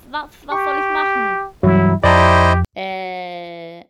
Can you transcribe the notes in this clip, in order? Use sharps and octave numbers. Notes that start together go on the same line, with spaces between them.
G4 C#6
G2 E3 F#3 G3 E4
F2 E4 G4 C5 D5 D#5 A5 A#5